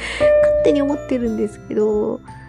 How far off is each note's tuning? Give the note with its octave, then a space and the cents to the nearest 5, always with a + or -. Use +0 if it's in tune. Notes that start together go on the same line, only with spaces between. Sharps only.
D5 +25